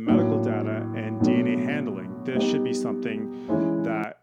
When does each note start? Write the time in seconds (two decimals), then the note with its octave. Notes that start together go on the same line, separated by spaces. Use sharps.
0.07 A2 F#3 A#3 D4
1.20 B2 F#3 A3 D4
2.34 G3 B3 D#4 G4
3.48 E3 G#3 C#4 E4